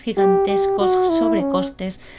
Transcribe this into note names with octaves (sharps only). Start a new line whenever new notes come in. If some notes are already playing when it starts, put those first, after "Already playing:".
G4
G4
F#4
E4
C#4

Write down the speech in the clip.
gigantescos sobrecostes